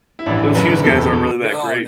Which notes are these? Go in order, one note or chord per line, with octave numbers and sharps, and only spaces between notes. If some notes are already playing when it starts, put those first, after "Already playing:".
E4
A1 G2 E3 D4
F#1 F#2 D3 B4
B4
E1 E2 B2 A4
B2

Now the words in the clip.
those Hughes guys aren't really that no, great.